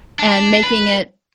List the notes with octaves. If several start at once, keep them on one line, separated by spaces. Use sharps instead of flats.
D4
B4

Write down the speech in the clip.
and making it